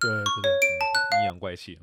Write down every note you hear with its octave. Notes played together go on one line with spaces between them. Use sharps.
F6
C#6
C#5
D7
A5
F#6
F5